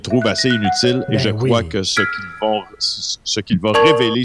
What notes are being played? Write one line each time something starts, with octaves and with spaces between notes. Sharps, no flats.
E5
F#6
A#6
F#6
F#5
C#5
E6 F6 G#6 B6 D7
A#4 D5 A5 C#6 G#6 F7